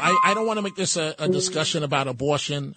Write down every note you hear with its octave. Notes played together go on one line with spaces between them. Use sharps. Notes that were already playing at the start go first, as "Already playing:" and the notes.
C6 D#6
F#3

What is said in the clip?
I, I don't want to make this a, a discussion about abortion.